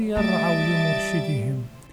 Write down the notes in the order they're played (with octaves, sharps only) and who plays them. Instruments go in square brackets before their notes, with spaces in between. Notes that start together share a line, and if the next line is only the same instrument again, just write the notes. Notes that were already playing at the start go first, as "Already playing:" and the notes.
[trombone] G3 [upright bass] A3 [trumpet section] D#5 A5 [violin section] E5 A6 D7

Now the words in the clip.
يرعوا لمرشدهم